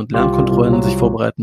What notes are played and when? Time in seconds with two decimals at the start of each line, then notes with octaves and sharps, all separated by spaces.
0.14 C2 F4 G4
0.43 C2
0.73 F#3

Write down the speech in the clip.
und Lernkontrollen sich vorbereiten